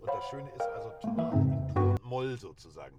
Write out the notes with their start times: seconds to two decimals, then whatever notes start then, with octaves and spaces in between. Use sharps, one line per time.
0.07 C5 C#5 F5 F#5 B5
0.60 A#4 D#5 F5 G5
1.04 A3 A#3
1.18 E3 E5
1.32 F2 G#2 C#3 C4 D#4
1.76 G2 B3 F#4 B4 G5 C#6